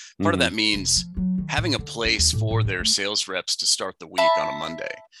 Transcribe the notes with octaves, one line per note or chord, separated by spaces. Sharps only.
F1
F3
F#3
D#3
A2
D3
C#4
D#2
A2
A2
D3
A3
E5 A5 B5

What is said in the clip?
Part mm-hmm. of that means having a place for their sales reps to start the week on a Monday.